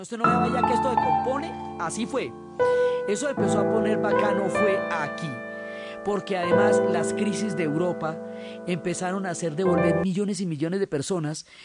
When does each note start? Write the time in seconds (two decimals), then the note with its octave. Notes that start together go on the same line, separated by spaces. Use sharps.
0.24 F2 D3 A3 E6
0.63 A5
0.97 A5
1.03 G5
2.60 B4
3.37 A2 E3 G3
4.11 B4
4.16 C5
4.55 D5
6.43 C5
6.51 A2 G3 B4
9.65 F2 E3 G3 C5
9.78 D5